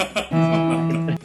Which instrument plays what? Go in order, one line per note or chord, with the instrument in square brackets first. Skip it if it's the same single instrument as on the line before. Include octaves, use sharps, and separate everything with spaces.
[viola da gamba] E3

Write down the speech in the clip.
なんだ。